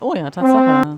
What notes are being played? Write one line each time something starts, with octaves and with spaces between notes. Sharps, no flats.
C4